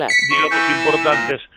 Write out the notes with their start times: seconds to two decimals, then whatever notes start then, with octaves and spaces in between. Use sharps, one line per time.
0.08 B6 C#7
0.31 F2 C#6
0.51 E3 G6
0.81 E7
1.11 A#2 A#6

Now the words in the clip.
digamos, importantes